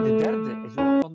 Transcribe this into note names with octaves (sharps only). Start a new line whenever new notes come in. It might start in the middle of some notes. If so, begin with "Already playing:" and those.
Already playing: A3
C#4